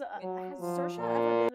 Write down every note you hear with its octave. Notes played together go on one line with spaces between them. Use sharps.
F#3
F3
A#2